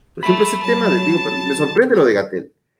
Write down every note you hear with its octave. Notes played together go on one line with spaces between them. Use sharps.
A3 B5
F#3 A5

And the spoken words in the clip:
por ejemplo, ese tema de, digo, me sorprende lo de Gatel,